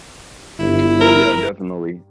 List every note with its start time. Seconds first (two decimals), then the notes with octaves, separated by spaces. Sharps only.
0.59 G1 E4
1.01 A#4